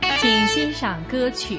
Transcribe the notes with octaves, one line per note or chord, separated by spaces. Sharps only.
F#4
C#4
D5
A4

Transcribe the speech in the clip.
请欣赏歌曲。